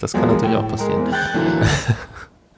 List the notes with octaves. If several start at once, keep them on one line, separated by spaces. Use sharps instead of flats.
E2 F3 F#3 G#3 A#3
A2 G5
G#3 A#4
E2 E3 C4
G5 F#6 G6 A6
A#2 D3 E3 F#3